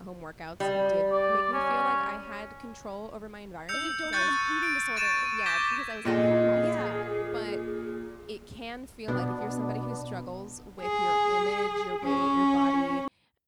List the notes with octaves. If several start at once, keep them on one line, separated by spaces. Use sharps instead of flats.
G3
D5
C#4
E6 G6 C#7 F7
C#6 F#6 G6 A6 C#7
D7
C#6 A6 D#7 E7
D6 G6 G#6 A#6 B6 G7
A#2 G#4 A4 D#5 G5
B2 B3 D4
G#4
C#4